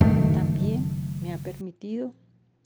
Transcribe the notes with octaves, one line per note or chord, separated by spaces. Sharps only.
F#1 F#2 D#3 A3